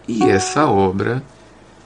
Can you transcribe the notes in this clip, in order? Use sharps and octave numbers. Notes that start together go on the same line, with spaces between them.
F#4